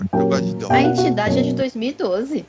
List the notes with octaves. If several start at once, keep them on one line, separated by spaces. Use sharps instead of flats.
A#2 F#3 A#3 C#4 G4 G5
B2 A#3 C#4 G4 G5
F#4 F#5
F#4 F#5
B2 F#3 A#3 C#4 C#5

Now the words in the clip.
Eu gosto de terror. A entidade é de 2012.